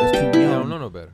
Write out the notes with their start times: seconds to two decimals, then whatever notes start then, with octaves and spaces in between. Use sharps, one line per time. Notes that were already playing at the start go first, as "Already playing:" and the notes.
Already playing: B3 B4 E5 A5
0.13 G3 G5
0.33 E4